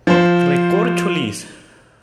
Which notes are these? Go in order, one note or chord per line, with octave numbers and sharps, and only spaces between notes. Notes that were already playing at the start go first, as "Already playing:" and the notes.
F3 C5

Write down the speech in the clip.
recorcholis,